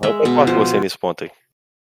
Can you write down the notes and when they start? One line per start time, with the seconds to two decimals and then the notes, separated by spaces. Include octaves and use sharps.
0.03 G#3 E5
0.25 B2 E5
0.47 F3 C5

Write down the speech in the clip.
Eu concordo com você nesse ponto aí.